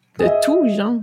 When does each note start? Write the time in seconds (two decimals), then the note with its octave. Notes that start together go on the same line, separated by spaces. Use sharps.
0.19 G#4
0.23 D#5
0.27 E5